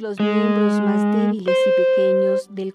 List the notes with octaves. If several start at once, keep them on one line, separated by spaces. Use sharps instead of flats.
G#3
C5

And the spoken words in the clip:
los miembros más débiles y pequeños del